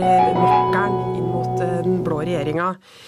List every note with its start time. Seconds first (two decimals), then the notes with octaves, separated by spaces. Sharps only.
0.02 B2 F#5
0.18 F#3 G#5
0.35 B2 F#5 B5
0.51 B2 G#5
0.67 F#3
0.85 B2
1.01 F#3
1.18 B2
1.34 B2
1.51 F#3
1.66 F#3
1.84 F#3
2.00 B2
2.17 B2
2.33 B2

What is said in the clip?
uh, makkeren inn mot uh, den blå regjeringa.